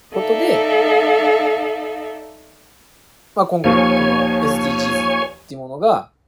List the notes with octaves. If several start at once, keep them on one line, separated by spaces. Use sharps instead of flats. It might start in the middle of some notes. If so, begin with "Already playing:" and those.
D#4 A4 D5 E5 F5
D#2 F3 C#5 G#5